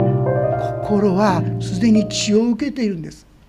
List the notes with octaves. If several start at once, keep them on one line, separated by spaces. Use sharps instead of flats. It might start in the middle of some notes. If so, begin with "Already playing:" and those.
Already playing: C2 A#2 G3 D5
C5
D5
D#5
F5
A#1 G#2 G3 D4
D#5